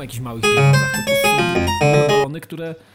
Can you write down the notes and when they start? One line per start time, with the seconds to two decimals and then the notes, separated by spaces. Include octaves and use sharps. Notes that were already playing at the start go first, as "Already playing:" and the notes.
0.43 G#4
0.57 C#3
0.73 C5
0.94 A5
1.07 C#5
1.24 G#4
1.38 F3
1.55 F2
1.67 A#5
1.81 D3
1.93 D3
2.09 G#3